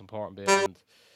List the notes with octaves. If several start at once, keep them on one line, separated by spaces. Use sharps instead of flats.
G3